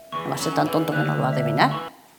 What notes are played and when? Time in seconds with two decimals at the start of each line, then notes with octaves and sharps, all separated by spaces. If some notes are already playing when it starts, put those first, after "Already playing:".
Already playing: E5
0.12 E2 E3 C#6
0.39 F#2 F#3
0.53 G#5
0.66 E2 E3
0.92 D2 D3 F#6
1.33 E5
1.71 E3 C#6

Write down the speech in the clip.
No va a ser tan tonto que no lo va a adivinar.